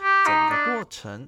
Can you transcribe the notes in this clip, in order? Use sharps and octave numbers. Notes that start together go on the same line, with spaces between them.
G4
D#4
D4